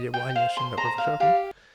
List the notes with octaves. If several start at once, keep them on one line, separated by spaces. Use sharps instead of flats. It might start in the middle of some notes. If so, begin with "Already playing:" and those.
Already playing: D#5
G5
C5 F5
C6
C5 A#5
F5
G4 F5